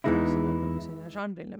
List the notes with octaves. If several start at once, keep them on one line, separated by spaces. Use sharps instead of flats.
E2 G2 E3 G#3 D#4 E4